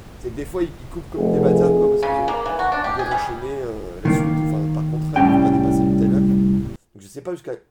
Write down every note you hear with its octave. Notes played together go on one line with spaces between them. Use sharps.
F1 G#4
C#3
A#3
E3
F#4
D4
G4
G#4
G3
D#3 A#3
C2 A2 G3 C#4 G5